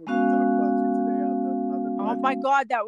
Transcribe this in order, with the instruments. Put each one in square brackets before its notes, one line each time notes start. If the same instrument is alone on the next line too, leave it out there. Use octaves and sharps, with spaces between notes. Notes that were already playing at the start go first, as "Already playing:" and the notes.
[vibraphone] G#3 B3 C#4 F#4 F5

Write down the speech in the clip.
We're going to talk about you today on the on the." Oh my god, that